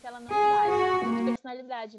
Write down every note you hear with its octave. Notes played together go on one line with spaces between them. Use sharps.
G#4
F#4
A#3